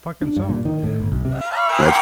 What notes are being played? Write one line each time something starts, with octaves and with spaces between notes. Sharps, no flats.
D4
G2
A#2
D#3
A2
G1
B1
C3